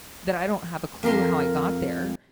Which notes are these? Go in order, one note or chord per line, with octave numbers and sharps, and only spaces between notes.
F2 A#4 C6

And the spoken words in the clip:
that I don't have a clue how I got there.